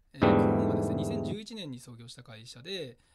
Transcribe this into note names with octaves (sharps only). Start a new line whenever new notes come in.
E2 G#2 D3 E3 G3 A3